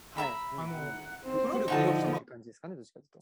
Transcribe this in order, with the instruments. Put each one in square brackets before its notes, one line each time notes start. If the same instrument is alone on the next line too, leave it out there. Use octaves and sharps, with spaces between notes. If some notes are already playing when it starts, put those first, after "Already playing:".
[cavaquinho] E5 A#5 B5
[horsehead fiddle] F#5
C4 C5
[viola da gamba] D3 F3 [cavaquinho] D#4 F#4 A5 [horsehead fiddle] D#5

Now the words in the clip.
はい。あのトランプ古き良きという感じですかね、どっちかというと。